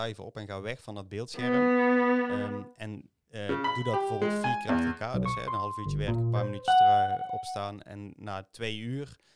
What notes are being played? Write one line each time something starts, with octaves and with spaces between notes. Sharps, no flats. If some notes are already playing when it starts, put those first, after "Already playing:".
B3
C#3
B5
G4
G#3
G#5
E2
B1
C#6
C6
G1
A#2
C5
F#5